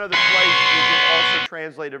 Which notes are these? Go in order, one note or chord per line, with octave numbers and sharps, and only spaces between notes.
B3 C#5 C6